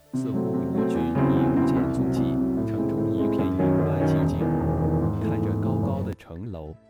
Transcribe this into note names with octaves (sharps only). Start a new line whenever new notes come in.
C3
F#3 A3 C4
C3
F#3 A3 C4
E2
C#3 F#3 C4 E4
E2
C#3 F#3 C4 E4
C2
C3 F#3
C2
C3 F#3
A2
G#3 C4 E4
A2
G#3 C4 E4
F#2
D#3 F#3 C#4
F#2
D#3 F#3 C#4
E1
E2 D#3
E1
E2 D#3
G#2
E3 A3
G#2
E3 A3
F#1